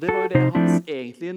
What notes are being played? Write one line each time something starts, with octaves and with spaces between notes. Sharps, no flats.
F#4 A4
C3 D#4 C5
F3 A3 C4 D4 E4